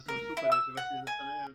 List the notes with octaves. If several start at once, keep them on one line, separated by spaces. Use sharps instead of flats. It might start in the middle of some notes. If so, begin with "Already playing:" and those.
A#4
E4
E6
F#5
G#5